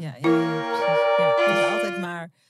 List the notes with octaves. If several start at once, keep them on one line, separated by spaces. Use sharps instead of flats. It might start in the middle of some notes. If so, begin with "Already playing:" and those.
A#3 E4 A#4 C#5 G5
D5
F4